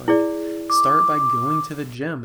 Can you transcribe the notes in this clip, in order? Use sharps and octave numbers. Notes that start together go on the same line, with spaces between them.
E4 G#4 D5
D6